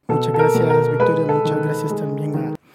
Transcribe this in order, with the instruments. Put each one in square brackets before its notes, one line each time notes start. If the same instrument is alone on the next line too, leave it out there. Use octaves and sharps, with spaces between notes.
[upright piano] B2 A4
A4
A#4
B2
A#4
G#3 B4
A4
D#3
G#3
D#3